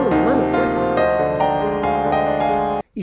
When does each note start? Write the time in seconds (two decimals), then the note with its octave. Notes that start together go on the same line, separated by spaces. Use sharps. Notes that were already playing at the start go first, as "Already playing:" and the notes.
Already playing: D2 C3 F3 A#3
0.11 D2 D#4
0.33 C3
0.54 A#3 F4
0.76 F3
0.97 D2 C5 D#5
1.19 D3
1.40 D4 G5 A#5
1.61 G#3
1.83 D2 F5 G#5
2.05 D3
2.12 D#5 G5
2.26 D4
2.40 F5 G#5
2.48 G#3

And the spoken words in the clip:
donde más nos cuesta. Y